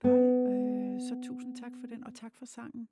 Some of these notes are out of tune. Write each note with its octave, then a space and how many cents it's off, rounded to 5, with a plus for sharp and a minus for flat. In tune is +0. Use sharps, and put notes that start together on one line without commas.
B3 +20